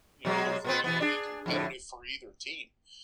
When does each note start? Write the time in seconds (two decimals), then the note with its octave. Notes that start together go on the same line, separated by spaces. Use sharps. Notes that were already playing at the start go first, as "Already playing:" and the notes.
0.25 B2 F#3 G#3
0.64 A#2 B3 C4
0.84 B2 E3 B3
1.00 D4 G4 G#4
1.46 F2 A2 D3